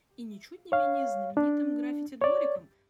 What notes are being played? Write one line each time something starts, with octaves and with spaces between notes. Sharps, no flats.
C#5 F5
D4
C#5 D5